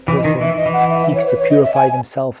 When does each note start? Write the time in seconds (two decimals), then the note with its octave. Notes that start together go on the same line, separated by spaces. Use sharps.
0.08 E3
0.17 D#5
0.25 D#3
0.41 E3 E5
0.57 D#5
0.66 E3
0.73 F#5
0.89 E5
1.03 E5
1.11 B4
1.15 C#5
1.26 B4
1.39 C#5
1.50 D#5
1.63 E5
1.75 G#5